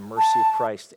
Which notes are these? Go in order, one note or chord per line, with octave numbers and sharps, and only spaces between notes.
A5